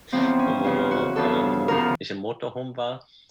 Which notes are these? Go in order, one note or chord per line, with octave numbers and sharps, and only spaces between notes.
E2 C#3 F3 C4
C#4
E2 C#3 F3 F4
F#4
E2 C#3 F3 A4
E2 C#3 F3 A#4